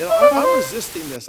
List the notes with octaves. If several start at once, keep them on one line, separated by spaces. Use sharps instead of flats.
E5
D5
C#4
C5